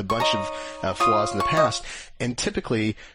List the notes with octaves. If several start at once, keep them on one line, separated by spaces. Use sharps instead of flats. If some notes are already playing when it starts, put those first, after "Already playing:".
C#6
D#4 C#5 A#5
F4 C#5 D#6
C#6
D#5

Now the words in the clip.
a bunch of uh, flaws in the past. And typically